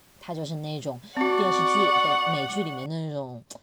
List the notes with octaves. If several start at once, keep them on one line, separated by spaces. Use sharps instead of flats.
C4 F#4 D5 F#5 C#6